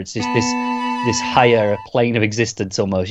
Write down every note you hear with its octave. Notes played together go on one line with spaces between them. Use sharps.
B3 A5 B5